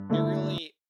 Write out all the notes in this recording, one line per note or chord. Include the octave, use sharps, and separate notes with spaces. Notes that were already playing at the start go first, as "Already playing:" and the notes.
Already playing: G2
D3 A3 E4